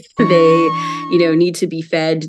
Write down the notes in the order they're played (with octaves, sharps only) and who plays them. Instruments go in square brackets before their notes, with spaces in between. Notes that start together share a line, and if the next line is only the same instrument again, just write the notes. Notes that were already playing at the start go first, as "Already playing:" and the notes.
[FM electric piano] E3 D4 A#6 [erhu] C#6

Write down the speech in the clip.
They you know need to be fed.